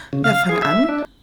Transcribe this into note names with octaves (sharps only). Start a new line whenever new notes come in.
C#3
F5
G#4
E5
D4